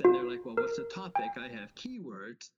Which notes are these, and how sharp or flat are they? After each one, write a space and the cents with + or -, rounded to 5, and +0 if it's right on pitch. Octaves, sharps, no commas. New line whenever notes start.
F4 +45
A#4 +0
G5 +45